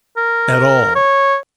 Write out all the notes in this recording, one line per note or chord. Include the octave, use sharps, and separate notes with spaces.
A#4
C#5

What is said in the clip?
at all.